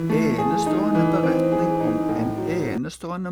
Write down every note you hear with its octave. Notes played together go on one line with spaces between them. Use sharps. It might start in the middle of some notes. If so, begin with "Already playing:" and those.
Already playing: E3
A3
G#4
D#4
E3
C4
G#4
D#4
A2
F#3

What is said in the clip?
enestående beretning om en enestående